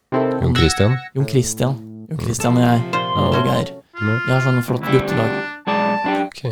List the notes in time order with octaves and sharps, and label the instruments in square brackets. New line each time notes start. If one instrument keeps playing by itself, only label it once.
[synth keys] C3 D#3 C4 E4 A4
F#5 E6 G#6 A#6 C#7
A2
[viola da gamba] C3 F3 [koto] A4
[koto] A#2 F4 C5 [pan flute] C6
[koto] A3 C#4 F#4
[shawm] F4
[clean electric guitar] C#2
[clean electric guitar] D2 G3 [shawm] E4
[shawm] D4
[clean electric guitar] B1 G#3 D5 [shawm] A5
[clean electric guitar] F#2 D4 G4